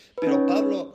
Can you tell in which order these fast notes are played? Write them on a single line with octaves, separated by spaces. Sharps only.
B4 D#4 C#4 C#5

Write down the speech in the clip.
pero Pablo